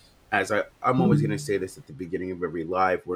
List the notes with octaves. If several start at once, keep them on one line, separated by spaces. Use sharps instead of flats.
F3
G#3
D3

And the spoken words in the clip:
As I, I'm always going to say this at the beginning of every live, we're